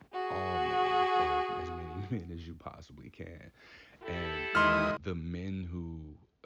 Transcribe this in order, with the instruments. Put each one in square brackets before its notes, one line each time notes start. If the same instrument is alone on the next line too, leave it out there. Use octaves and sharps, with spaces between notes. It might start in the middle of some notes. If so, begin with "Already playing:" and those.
[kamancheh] F#4 G#4
[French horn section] E4 G4 A4
[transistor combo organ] D#2 E3 D#6 [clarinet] G#3 [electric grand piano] C6 F6